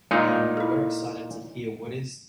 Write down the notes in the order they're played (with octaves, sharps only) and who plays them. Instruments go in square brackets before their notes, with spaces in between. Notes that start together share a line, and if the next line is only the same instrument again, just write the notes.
[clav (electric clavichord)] A#2 D#4 [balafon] G#3 F4 F5
[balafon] E4 A4